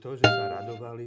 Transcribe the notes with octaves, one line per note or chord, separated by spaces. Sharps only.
F5